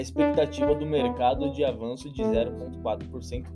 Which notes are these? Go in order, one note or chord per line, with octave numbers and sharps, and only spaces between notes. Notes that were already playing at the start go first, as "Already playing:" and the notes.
D4
D4
B3
C#4
A3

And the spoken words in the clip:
expectativa do mercado de avanço de 0,4%